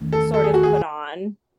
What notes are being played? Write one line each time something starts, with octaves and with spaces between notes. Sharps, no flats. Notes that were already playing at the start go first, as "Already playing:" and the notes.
Already playing: E2 D#3 A3 C#4
A4
A4
G#4
F#4
G#4